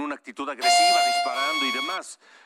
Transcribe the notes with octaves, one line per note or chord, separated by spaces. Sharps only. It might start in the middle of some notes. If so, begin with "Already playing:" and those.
F5
C#6